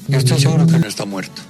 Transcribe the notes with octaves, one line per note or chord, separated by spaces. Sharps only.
C#3
B2
C#3
E3